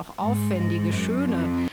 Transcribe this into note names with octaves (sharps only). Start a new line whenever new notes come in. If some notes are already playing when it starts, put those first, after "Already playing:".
G#2
G#2
F#2
F2